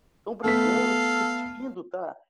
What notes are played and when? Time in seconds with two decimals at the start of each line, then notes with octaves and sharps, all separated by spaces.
0.44 A3 B3 A4 F5 B6